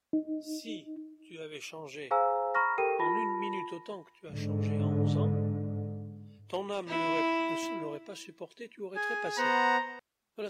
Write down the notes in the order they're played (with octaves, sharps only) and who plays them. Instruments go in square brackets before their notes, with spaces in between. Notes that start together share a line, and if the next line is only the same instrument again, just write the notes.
[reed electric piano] D#4
[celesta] G#4 C5 F5 G#5 A#5 E6
A#5 B5 C#6 F6 A#6
G4 A4 A#4 G5 D#7
F4 A5 B5 A#6
[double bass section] G#2 D3
[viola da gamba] E4
[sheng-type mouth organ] G#4 G#5
[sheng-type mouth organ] B3 C5 F#5 [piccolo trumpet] A#5